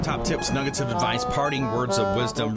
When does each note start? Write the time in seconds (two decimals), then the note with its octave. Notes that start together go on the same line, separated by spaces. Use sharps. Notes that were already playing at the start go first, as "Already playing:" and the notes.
0.15 A#2
0.38 G#5
0.77 G3
0.93 F3
1.13 B3
1.45 G#5
1.61 A3
1.88 G3
2.18 A3
2.36 D3